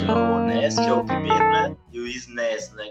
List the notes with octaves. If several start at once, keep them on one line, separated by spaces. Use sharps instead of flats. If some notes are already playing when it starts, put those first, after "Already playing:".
Already playing: F#2 D#3
A3
A#3
A2
A#3
F#2 D#3 C4
A4
A4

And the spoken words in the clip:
Tem o NES, que é o primeiro, né? E o SNES, né?